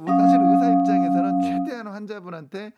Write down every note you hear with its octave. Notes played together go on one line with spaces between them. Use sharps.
F#3 C#4 F5 D#6